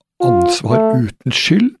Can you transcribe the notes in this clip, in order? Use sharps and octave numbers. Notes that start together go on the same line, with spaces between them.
F4
A3